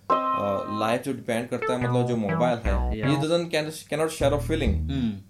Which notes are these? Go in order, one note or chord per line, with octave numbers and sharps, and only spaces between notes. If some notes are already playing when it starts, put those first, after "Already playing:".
C4 D#5
A4
B2
E3
B1
C#3
D#1
D#2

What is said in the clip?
लाइफ जो डिपेंड करता है मतलब जो मोबाइल है ये doesn't can not share of feeling